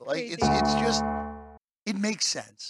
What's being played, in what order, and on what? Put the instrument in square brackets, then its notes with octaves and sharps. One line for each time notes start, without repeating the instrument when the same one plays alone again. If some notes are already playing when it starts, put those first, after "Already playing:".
[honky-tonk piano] D2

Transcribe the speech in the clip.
like it's it's just it makes sense.